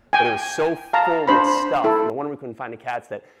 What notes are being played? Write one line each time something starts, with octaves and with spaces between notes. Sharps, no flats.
G5 G#5
F5 A5 A#5
D4 C5 B5
E4 A4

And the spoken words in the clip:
But it was so full with stuff no wonder we couldn't find the cats that